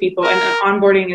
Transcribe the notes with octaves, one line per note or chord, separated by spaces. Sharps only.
A#4